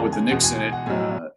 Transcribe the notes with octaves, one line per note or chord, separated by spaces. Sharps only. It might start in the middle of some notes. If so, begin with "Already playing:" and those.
Already playing: E2 C#3 G#3 A5
G#5
E2 B2 G#3 F#5
G#5
G#5
F#5
A2 F#3 G#5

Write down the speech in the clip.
with the Knicks in it, uh,